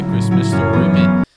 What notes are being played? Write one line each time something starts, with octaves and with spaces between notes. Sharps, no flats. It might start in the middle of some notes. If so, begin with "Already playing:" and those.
Already playing: C#3 F#3 C#4 E4
A2
F#3 E4
F#2 C#4
C#3 E3 B3
F#2 C#4